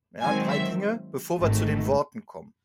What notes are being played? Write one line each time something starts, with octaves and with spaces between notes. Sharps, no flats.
G#2 D#3 F#3 C4 G#5
E5
G#1 G#2 D#3 A3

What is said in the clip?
Ja, drei Dinge, bevor wir zu den Worten kommen.